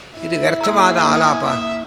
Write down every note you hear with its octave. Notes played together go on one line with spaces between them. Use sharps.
E4
A#3 G#4 A#5 E6
G#5 D#6
E5